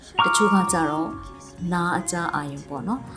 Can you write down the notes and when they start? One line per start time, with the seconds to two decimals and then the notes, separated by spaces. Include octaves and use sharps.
0.19 A#5 C#6 D6 F6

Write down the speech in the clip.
တချို့ကကြတော့နားအကြအာရုံပေါ့နော်